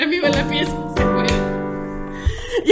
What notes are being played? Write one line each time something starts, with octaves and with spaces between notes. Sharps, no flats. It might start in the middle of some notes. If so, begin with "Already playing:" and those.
G2 D#3 F#3 A#3 C#4
D3 G3 B3 D4 F#4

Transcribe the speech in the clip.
amigo en la pieza, se puede. Y